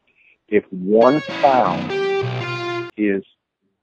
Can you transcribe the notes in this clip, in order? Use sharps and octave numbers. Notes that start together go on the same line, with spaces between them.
C#5
C#4 E4
F#2 D#3
G4
B1
F4 F5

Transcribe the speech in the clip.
If one spouse is